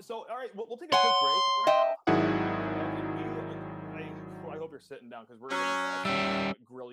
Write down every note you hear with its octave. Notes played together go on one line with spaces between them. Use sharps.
C#5 F#5 G#5 C6
D#5 E5 G5
G#1 D#3 F#3 E4 G#4 F#5
F#3 C#4
D#3 G3 C#4 E5